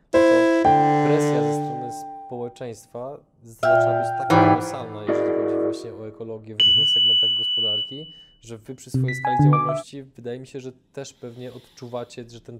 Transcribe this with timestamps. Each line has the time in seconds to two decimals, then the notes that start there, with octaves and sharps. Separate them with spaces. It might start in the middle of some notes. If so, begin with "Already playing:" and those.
0.14 E4 C5
0.65 D3 G5
3.63 A#2 E5 F5 G5
4.30 G#2 E3 F#3 G3 G4
5.08 E4 F#4 G#4 A#4 D5 D#5
6.60 F#7
8.94 C3
9.08 B6
9.25 G#5
9.39 D3
9.53 D6
9.69 E5